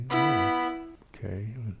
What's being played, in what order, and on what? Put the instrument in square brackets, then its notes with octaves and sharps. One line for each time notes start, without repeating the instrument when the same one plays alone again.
[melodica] B3 B5 [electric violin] E4